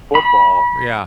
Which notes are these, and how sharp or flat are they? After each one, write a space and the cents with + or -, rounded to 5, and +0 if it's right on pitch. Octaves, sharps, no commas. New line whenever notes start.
B5 -30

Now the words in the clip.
football, Yeah.